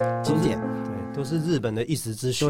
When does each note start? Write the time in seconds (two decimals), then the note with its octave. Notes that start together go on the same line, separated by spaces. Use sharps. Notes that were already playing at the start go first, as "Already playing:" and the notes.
Already playing: A#2 C5
0.26 A3
0.62 C4